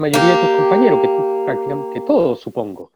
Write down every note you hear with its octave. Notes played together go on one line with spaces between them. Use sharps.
A#3 G4